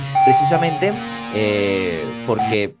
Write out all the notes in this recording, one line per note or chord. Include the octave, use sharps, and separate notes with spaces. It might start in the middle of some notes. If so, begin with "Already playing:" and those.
Already playing: C#3
G5
F#5
A#2
A2 F#5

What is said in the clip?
Precisamente eh, porque